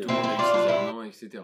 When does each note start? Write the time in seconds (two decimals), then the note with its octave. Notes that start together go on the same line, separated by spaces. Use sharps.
0.08 C4 E4
0.24 C4 E4
0.39 D4 F4
0.54 D4 F4
0.68 E4 G4